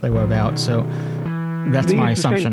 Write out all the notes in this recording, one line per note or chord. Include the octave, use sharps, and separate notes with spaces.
B1 F3
B2 D#3
E3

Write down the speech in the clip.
they were about. So that's they my used assumption.